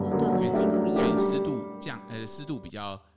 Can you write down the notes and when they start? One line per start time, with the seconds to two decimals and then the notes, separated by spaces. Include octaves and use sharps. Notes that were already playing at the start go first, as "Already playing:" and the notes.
Already playing: G2 D3 F#3 A#3
0.11 D3 F#3 A#3
0.32 F#3
0.53 A3 D4 G4 A#4
0.74 F#3
0.95 A3 D4 G4 A#4
1.15 G3